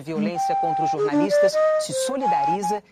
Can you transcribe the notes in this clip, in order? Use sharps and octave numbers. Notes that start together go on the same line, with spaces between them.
G#3
G5
G#4
D4
D5
D#5
C5
G#5
G#5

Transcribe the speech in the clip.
violência contra os jornalistas, se solidariza